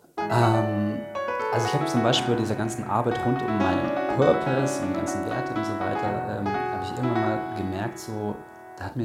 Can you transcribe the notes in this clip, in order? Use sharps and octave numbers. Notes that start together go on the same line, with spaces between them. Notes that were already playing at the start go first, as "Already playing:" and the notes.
G#2 E3 G#4
E5
F#5
D5
C#5
B4
A4
G#4
F#4
E4
F#4
C#2 B2
F#4
F#4
F#4
E4
C#4
D4
D4
F#4
G#2 E3 G#4
F#4
E4
C#4
D4
D4
E4
F#4
F#4
E4
F#4
G#4
E2 B2 F#4
G#4
F#4
E4
F#4